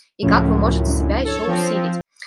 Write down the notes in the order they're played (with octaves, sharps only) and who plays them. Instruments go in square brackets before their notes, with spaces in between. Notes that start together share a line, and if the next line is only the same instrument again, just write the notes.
[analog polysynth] C#2 F#2 A2 [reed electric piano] F3 A3 C#4
[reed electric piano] F#3 D4
[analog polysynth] A4 C#5
F3 C4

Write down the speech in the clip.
и как вы можете себя еще усилить.